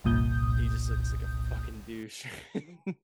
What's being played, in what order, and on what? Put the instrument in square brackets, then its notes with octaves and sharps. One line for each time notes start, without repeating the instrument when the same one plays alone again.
[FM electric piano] G1 C2 A#2 D#6 G6